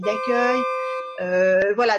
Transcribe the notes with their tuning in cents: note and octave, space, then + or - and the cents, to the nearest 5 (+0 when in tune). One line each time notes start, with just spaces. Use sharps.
C5 -20 D6 +25